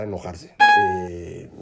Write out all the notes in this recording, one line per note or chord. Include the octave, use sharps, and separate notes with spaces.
G#5